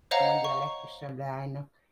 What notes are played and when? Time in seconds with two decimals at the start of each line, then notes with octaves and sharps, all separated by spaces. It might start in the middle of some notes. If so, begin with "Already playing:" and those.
0.11 C5 C#5 D#5 F5 F#5 A#5
0.44 C#6